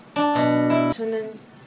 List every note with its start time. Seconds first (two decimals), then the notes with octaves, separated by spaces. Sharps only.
0.16 D4
0.35 B2
0.70 E4